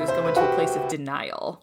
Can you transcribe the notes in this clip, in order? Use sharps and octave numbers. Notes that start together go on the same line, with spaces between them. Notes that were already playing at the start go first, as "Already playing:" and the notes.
Already playing: D2 C3 E3 E5 B5
C5
B4
F#4
G4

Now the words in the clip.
is go into a place of denial